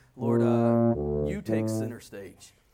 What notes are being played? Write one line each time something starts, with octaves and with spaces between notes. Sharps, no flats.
A#2
D2
A2